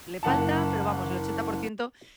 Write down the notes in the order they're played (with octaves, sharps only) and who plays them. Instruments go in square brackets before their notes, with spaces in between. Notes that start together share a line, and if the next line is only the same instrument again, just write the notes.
[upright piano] F#1 F#5 A5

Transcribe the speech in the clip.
le falta, pero vamos, el 80%